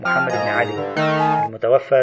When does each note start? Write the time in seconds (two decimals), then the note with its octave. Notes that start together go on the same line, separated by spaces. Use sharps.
0.05 F3 C4 F6
0.30 G#2 F3 D#5 G#5 A#5
0.76 G2 D3
0.96 D#3 A3 D#4
1.19 G#5